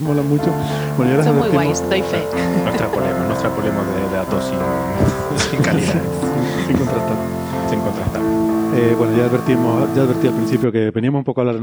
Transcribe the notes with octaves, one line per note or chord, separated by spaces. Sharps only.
D2
D3 A3 F4
D2
D3 A3 F4
F1
F2 F3
F1
F2 F3
C2
C3 F3 C4 F4
C2
C3 F3 C4 F4
C2
C3 G3 C4
C2
C3 G3 C4
F1
F2 D3 F3
F1
F2 D3 F3
F2
C3 F3 A3
F2
C3 F3 A3
A1
A2 A3
A1
A2 A3
A1
A2 A3
A1
A2 A3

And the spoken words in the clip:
molan mucho. Bueno, ya son muy guays, doy fe. No, extrapolemos, no extrapolemos de datos sin, sin calidad. ¿eh? sin, contrastar. Sin contrastar. Eh, bueno, ya advertimos, ya advertí al principio que veníamos un poco a hablar de